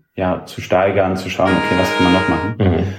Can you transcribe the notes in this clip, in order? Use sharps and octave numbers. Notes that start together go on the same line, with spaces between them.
G#3 D#4 A#4